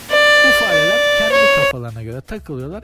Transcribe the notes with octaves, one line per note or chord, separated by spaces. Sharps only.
D5
D5
C#5